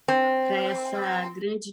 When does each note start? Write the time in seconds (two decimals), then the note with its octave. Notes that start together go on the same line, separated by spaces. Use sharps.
0.08 C4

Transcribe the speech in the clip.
para essa grande